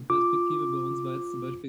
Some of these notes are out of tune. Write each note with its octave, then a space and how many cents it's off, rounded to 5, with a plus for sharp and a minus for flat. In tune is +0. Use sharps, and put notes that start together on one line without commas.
F4 +0 D6 +0